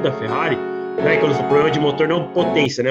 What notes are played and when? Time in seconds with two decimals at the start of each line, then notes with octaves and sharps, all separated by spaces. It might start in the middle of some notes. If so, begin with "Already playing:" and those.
Already playing: C#3 F#3 A3
0.28 F#4
0.98 C#3 F#3 A3 A4
1.15 G#4
1.33 F#5
1.50 G#5
1.68 F#5
2.37 C3 F#3 A3 G#5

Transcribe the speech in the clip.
da Ferrari, né? Quando for problema de motor, não potência, né?